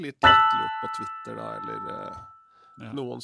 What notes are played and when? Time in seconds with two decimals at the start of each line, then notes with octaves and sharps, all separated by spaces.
0.23 A5 E6 F#6 A6 B6 F#7